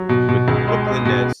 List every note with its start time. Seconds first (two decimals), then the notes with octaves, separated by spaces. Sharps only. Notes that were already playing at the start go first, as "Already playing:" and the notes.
Already playing: F#3
0.09 B2
0.29 B2
0.48 C#2
0.68 G#3
0.87 G#3
1.05 B2